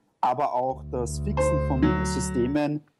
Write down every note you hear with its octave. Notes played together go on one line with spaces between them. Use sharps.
D2
C5
F#3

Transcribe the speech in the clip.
aber auch das Fixen von Systemen